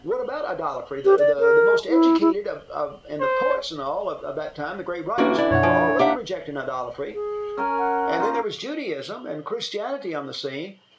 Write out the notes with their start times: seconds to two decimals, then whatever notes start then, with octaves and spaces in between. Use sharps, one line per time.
1.05 G4
1.19 D5
1.39 A#4
1.89 E4
2.21 E4
3.20 C5
5.18 D3 E3 G3 A#3 C#4 D4 F#4 B4
5.38 E4 D5
5.51 F#2 B2 C#5 F#5
5.63 F3 G#5 D7
5.99 A#3 D4 G4 E5 F#5
7.14 G#4
7.57 C#4 A#4 G#5
7.79 F#5
8.20 D#4 F4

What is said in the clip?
what about idolatry? The, the, the most educated of, of, and the poets and all of, of that time the great writers were already rejecting idolatry. And then there was judaism and christianity on the scene.